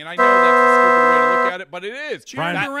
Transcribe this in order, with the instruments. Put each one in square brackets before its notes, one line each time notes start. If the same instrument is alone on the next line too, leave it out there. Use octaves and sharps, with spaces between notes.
[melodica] B3 C5 E5